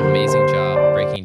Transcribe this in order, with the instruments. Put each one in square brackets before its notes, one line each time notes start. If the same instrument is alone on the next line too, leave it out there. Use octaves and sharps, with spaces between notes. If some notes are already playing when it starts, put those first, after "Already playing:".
Already playing: [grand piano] D3 G3 A#3 C5
C5
D5